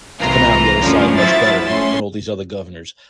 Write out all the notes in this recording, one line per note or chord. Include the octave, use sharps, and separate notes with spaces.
C2 C3 E3 F4 A#5
A1 F#2 A2 D3 F3 C#4
F3 F#3 E4 E5 A6
A2 C#4 C6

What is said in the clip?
to come out on the other side much better than all these other governors.